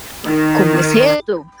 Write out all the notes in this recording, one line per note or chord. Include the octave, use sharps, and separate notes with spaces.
D#3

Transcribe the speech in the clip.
¿cómo es esto?